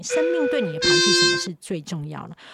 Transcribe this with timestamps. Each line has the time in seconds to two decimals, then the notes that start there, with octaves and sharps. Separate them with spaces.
0.10 B4
0.83 F4 C5